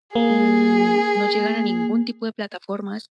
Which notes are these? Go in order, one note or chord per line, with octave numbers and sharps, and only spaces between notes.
A#3 G#4